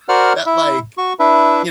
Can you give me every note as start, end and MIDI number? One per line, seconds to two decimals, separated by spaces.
0.09 0.33 66
0.09 0.33 70
0.09 0.33 72
0.09 0.33 74
0.09 0.33 78
0.09 0.33 89
0.46 0.79 64
0.46 0.79 76
0.98 1.13 66
0.98 1.13 85
1.19 1.62 62
1.19 1.62 64
1.19 1.62 71
1.19 1.62 76